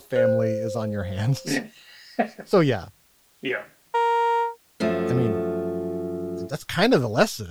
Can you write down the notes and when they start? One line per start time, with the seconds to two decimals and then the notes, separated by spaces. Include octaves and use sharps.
0.16 C5
3.94 A#4
4.80 F#2 F3 A3